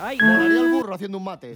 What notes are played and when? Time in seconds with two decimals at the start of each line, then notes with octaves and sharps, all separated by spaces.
0.20 A3 G#6
0.36 E4